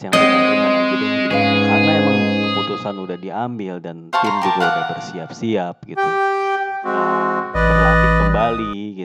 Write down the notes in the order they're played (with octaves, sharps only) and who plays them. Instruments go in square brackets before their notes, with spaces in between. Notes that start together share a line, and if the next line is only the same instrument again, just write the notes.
[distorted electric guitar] G#3 [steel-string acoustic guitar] C4 C#5 F#5 [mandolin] D#5
[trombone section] G#2 [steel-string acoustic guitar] C#4 B4 F5 [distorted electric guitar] G#4
[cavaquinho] C5 F5 A5 C#6
A#5 C6
G4 A#4 A5
F5 F#5 A5 D6
[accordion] G4 G5
G#3 C4 F#4
[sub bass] A1 [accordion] B4 D5 D#5
[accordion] D#6